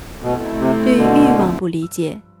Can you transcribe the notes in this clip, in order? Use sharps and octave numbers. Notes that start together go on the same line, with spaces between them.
B2 A3 C4 E4
C3
B2 D3